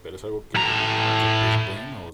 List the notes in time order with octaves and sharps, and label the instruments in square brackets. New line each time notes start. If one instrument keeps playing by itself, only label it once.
[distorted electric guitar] A2 A#5